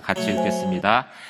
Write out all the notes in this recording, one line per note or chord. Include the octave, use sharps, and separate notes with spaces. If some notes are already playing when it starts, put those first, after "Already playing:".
F#3 A3 C#5
C5 G#5